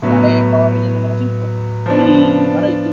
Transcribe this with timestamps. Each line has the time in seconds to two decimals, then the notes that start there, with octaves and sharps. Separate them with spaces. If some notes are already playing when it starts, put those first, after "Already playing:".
0.02 A2 F#3 B3 F#4
1.86 F3 B3 D4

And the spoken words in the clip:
sale Power Ranger número 5. Y bueno, yo estoy